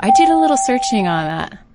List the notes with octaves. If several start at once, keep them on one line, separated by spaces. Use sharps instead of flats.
G5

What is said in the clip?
I did a little searching on that.